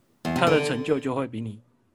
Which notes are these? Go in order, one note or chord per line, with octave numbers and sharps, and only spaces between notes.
E2
C3
D3